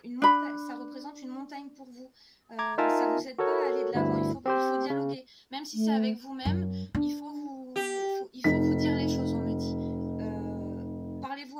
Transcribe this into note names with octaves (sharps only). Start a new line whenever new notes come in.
D4 B5
A#5 D6 G#6
D#4 F4 A#4 E5 G#5 A5
F#4 A4 A#4 C#5
G1 D2 G2 E4
C4 G4 C5
C#3
A3
F#2
D4
G4
F1 D#4 B6